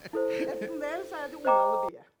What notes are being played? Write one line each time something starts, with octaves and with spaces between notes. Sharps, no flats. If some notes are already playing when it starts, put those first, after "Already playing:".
E4 A4 C5
C5 D#5 G5 A#5 D6